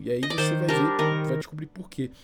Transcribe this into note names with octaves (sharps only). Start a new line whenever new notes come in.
D#5
D5
D#3 C5
G3 D4 A#4
D#3 A#4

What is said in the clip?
E aí você vai ver, vai descobrir por quê.